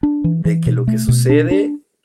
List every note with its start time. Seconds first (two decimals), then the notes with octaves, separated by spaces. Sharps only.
0.03 D4
0.24 E3
0.45 E3
0.66 B2
0.88 A3
1.08 B2
1.30 D4
1.51 D4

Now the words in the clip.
de que lo que sucede